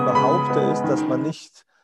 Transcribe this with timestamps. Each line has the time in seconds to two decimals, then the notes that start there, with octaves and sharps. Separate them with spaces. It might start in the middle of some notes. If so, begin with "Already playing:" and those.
Already playing: C#3 G#3 B3 D#6
0.15 C#3 B5
0.49 G#3 B3
0.84 D#3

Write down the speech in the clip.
behaupte, ist, dass man nicht